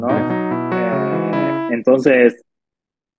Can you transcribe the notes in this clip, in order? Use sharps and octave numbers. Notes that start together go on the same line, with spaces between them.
B2 D#4
F#3 D#4
B2 E4
F#3 F#4
C#3
E3
C#3 E4